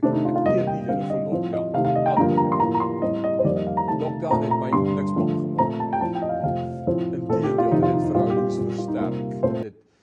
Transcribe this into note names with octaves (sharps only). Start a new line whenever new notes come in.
C3 D#3 A3 C4 D4
D#4
F4
F4
C3 G3 A#3 D#5
G5
D3 G3 C4 F5
D#5
A2 F3 C4
D#5
C3 D#3 A3 F5
F5
D#5
G5
G2 D3 F3 A#3 A#5
A#5
C6
A2 F3 A#3 A#5
A#5
C6
A2 G3 C4 D#5
D#5
C5
F2 D#3 G3 A#3 D5
D#5
F5
A#5
C3 D#3 A3 A5
A#2 A3 C4 A#5
A#5
G2 D3 G3 C6
D3 F3 A3
A#2 A3 C4 A#5
A5
G5
A2 F3 C4 A5
G5
D#5
F5
F2 C3 F3 A3 F5
A2 F3 C4
A#2 A3 C4 A4
G4
F4
F2 C3 D#3 D#4
F4
D#4
D#4
A#2 G3 C4 F4
G4
F4
A#2 G3 C4 G4
F4
D#4
C3 G3 A#3 F4
A#2 A3 C4 C5